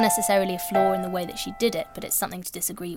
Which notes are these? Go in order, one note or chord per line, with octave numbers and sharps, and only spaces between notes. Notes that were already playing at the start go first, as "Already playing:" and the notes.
Already playing: F5 A5
E5 G5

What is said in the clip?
necessarily a flaw in the way that she did it, but it's something to disagree